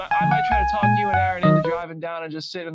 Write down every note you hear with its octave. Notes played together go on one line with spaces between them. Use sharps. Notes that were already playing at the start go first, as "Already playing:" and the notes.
G#5
D3 F3
F#5
B1 G#5
A#2 G#3 G#5
F#2 F#5
D#3 F#3 D#5
B4